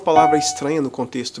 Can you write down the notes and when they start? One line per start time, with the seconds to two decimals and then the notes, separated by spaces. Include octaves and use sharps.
0.16 F#5